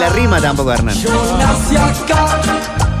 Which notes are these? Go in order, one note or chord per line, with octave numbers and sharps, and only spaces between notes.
G2
F2
E3
D3
E3
F3
A3
G3
A3
G3
G3
A3
B3
A3
C3